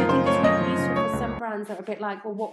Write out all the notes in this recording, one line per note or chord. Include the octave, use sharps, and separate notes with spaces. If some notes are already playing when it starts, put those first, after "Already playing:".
Already playing: F#2 F3 A3 D#4 F4 A#4
C#3 C5
A3 C#5
F#2 D#5
F3
C#3
A3 C#5
C#2